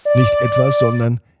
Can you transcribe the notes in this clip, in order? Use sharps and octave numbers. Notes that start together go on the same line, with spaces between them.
D5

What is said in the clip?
Nicht etwas, sondern